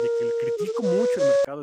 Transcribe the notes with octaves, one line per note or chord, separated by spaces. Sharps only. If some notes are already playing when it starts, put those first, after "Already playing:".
Already playing: A#4
G#4
A4
A#4
B4
C#5